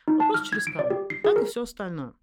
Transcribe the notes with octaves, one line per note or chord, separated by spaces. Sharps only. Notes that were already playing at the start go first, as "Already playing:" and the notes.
D#4
A5
F6
G#6
D7
D5
G4
C7
G#4
A#4